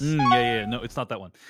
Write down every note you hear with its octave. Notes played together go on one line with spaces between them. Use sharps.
G#5
C#6
F#5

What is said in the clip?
Mm, yeah, yeah. No, it's not that one.